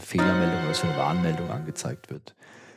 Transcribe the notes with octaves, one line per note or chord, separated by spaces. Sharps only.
D2 F3 F#3 D#4 C5 F#5 F6 A6